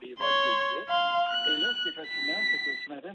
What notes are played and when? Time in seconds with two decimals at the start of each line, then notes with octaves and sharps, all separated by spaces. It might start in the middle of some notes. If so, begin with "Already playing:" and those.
0.19 C#5 C6
0.89 F5 C6
1.29 F#6
2.09 B6